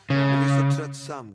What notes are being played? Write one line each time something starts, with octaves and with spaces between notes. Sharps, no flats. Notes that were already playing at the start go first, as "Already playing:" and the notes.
C#3